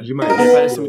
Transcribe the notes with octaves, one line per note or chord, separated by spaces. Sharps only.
D#4
A#4
B3